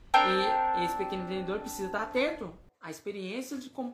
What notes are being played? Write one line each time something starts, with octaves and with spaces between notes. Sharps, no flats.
C4 D4 A#4 G5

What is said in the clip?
E esse pequeno empreendedor precisa estar atento à experiência, de,